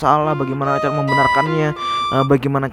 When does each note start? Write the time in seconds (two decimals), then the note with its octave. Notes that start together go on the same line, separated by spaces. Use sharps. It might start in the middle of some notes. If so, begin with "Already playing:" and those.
0.22 F4
0.63 D#5
1.08 B5
1.48 F4
1.78 D6